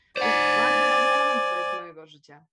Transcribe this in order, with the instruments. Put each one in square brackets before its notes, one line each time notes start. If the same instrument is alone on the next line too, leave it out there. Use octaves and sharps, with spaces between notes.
[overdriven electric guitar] C5 F#5 [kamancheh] D5 G#5